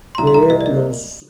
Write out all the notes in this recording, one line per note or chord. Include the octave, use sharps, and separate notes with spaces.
C6
C2 A#5
C6
C2 A#5
C2 D#5
D5
A#3 D#5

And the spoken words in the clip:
que los